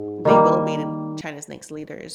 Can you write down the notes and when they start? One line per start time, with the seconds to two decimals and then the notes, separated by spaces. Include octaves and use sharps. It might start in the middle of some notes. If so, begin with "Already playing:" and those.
Already playing: G#2
0.25 D#3 G3 A#3